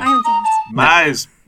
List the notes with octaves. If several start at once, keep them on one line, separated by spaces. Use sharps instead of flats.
D#6
A#5
A5